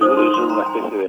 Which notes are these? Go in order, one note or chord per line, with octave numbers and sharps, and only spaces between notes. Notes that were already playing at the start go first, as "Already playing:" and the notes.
D#4 C5 D#6
C6
C6
A#5
G#5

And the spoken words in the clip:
eso debe ser una especie de